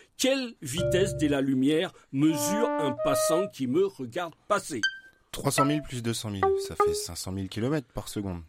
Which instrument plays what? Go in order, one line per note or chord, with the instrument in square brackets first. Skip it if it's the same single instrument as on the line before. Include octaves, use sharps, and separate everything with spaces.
[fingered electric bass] C#2 A#2 C#3 [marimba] F4 D5
[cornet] D4
D#5
[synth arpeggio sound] G6
E5
G4
G#4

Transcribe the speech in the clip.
Quelle vitesse de la lumière mesure un passant qui me regarde passer? 300 000 plus 200 000, ça fait 500 000 km par seconde.